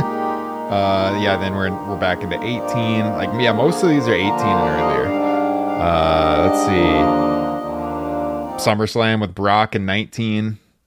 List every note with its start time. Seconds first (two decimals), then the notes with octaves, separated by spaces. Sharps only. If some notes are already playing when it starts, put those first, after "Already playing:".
Already playing: A#2 G#3 D#4 G4
0.76 A#2 G#3 D#4 G4
0.98 F4
1.14 G#4
1.20 G4
1.41 F4
1.56 G#4
1.62 G2 F3 A#3 D#4 G4
1.84 G4
2.04 G#4
2.21 G#4
2.26 A#4
2.47 G2 F3 A#3 D#4 D5
3.22 C5
3.32 D3 F3 A#3 A#4
3.54 G#4
3.65 G#4
3.74 A#4
3.96 C5
4.17 D3 F3 A#3 A#4
4.39 C5
4.60 D5
4.73 F5
4.81 D#5
5.02 G#2 G3 D4 F5
5.23 F5
5.67 F5
5.87 G#2 G3 D4 D#5
6.73 D#2 D3 F3 A#3 D4
7.57 D#2 D3 F3 A#3 D4
8.43 G#2 F3 C4 D#4 D5